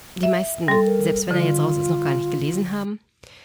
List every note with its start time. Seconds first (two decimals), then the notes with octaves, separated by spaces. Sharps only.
0.23 E5
0.68 G3 A4 C6
0.86 A#4
1.31 D3 F4